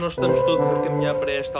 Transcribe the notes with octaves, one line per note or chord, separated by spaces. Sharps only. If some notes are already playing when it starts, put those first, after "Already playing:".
C3 B4
C5
B4
D3
C5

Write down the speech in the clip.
nós estamos todos a caminhar para esta